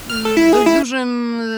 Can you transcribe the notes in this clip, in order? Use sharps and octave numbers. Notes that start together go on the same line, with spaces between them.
F6
A4
E4
G#4
E4